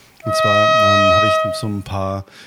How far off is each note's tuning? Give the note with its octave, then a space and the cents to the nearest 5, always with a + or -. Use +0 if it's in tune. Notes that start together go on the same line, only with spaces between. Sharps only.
D#5 +35